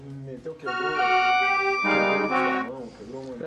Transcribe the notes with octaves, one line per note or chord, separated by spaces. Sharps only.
F#4 F6
F#5 D6
G4
G3 G#3 D#4 A#4 D5 F5
F#3 C4 C#4 F#4